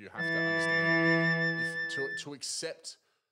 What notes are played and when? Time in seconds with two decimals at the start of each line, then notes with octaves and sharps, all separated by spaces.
0.17 E3 A6